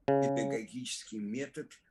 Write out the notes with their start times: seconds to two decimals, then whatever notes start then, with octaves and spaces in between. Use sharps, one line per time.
0.08 C#3